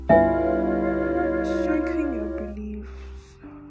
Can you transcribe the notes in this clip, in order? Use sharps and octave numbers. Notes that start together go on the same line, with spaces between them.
G1 E4 F4 B4 C#5 D#5 E5 G#5